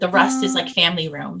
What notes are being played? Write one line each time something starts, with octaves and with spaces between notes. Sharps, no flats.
C4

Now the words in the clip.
The rest is like family room.